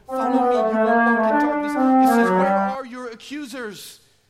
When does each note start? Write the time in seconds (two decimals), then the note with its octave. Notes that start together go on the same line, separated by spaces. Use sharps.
0.09 C4
0.24 B3
0.31 C4
0.38 B3
0.55 A3
0.70 A3
0.85 A#3
1.16 A3
1.31 D4
1.47 D4
1.77 C4
2.07 A#3
2.23 F#3
2.38 G3